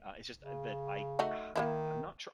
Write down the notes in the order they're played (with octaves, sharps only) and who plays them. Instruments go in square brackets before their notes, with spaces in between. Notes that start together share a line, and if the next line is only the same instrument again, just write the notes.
[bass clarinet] C#3
[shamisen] A3 D#4 F#4
[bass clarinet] D#3 [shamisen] A#3 D#4 E4